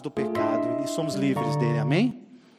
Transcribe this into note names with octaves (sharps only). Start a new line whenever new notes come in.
A3 F4 G#4
D4 E4 D#5 E5 C6
G3
D3 D5 F5 A#5 C#6